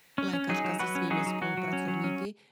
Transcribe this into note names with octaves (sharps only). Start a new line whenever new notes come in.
C#4
C#4
F#3 D#4 G#4
F#3
F#3 F#4 B4
C#4
F#3 D#4 G#4
F#3
F#3 F#4
F#3
C#4
F#3
C#4